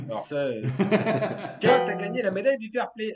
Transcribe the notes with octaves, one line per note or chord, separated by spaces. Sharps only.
F3 F#4 B4 F#5 G5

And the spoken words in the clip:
Alors ça, euh, tiens, t'as gagné la médaille du fair play.